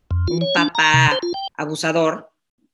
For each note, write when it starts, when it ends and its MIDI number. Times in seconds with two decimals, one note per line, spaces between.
0.11 0.27 41
0.28 0.38 65
0.41 0.56 73
0.57 0.68 62
0.75 0.91 82
0.94 1.08 48
1.11 1.19 72
1.23 1.33 65
1.34 1.47 79